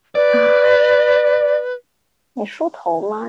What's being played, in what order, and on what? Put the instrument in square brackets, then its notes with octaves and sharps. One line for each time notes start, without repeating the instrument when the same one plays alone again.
[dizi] B4 [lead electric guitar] D5